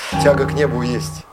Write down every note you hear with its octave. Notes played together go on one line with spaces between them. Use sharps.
C2 F#2 D#3 G5 G#5